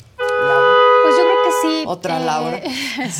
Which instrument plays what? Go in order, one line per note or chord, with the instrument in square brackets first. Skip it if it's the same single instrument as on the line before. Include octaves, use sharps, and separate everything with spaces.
[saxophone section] G#4 B4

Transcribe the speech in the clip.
Laura. Pues yo creo que sí. Otra Laura.